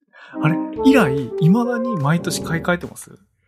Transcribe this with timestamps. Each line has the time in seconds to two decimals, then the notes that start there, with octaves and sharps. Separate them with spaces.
0.34 G3 C4 D#4
0.77 A3 A4
1.30 G4
1.64 C5
2.16 F2 A#2 C#3 G3 C#4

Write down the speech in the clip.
あれ、以来、未だに毎年買い替えてます？